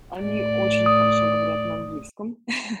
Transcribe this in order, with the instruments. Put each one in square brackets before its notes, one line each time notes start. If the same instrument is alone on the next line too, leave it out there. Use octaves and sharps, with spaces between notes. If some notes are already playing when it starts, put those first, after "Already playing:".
[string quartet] A2 D5
[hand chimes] D#6